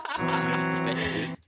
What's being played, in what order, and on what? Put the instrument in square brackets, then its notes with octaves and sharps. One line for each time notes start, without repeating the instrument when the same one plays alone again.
[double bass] E3 C4 [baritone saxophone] F#3